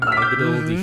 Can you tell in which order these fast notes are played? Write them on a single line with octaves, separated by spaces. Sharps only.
F6 E6 B6 D6 G6